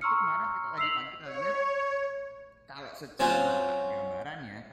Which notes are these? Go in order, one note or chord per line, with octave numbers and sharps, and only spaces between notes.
A#5 C6 C#6 E6 F6 C#7
E6 B6 C7 F7 F#7
C#5
F#3 C4 C#4 F4 F#4